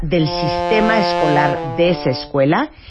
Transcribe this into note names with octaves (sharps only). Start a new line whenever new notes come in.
F3
E3
D3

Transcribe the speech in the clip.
del sistema escolar de esa escuela